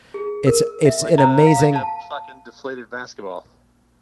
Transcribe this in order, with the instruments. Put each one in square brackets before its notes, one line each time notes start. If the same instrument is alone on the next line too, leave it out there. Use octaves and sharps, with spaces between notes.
[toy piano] G#4
A#4
E5
A#5
F5
A5